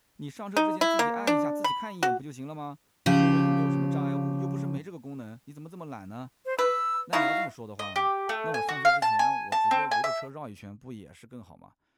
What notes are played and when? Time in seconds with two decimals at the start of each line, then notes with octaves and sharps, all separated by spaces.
0.57 D#4
0.81 E4
0.99 A#3
1.27 D4
1.64 B5
2.03 F#4
3.06 C#3 F3 G4
6.46 C5
6.59 B4 E6
7.13 D#4 E4 F#4 F5
7.79 D#5
7.96 G4
8.29 A3
8.54 G#5
8.69 F#4
8.85 F5
9.02 A5
9.19 G#5
9.52 A5
9.71 C4
9.91 G#5
10.04 E5